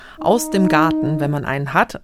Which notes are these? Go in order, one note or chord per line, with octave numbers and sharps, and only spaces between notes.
D#4